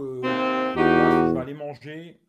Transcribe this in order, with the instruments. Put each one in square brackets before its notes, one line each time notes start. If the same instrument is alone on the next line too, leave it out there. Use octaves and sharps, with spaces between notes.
[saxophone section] D#2 C3 C4
[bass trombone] E2 [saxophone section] D#4 G4 [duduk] F#4